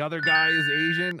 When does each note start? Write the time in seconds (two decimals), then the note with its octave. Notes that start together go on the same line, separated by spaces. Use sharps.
0.19 F#6
0.23 A6
0.27 F7
0.31 C#7
0.35 G6